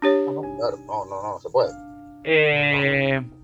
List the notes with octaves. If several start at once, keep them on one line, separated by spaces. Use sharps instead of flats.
D4 G4 C#5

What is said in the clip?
Ah, no, claro, no, no, no, no se puede. Eh,